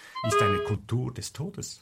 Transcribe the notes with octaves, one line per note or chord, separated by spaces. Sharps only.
C6
E5
G#4